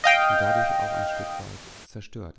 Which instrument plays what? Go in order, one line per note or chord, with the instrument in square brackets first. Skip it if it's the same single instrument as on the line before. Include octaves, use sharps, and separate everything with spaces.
[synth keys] D#5 F5 G5